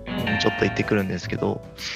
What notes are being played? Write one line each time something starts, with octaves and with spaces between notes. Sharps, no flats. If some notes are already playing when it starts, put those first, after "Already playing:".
B2 D3 F#3 G#3
A2 F5 G5 A5 A#5